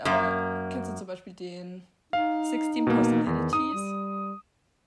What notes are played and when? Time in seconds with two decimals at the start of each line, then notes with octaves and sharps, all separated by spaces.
0.05 F#2 A#3
2.13 D#4 F5
2.87 B2 A#3
3.27 E2 D#3
3.53 D#4 D#6
3.74 G3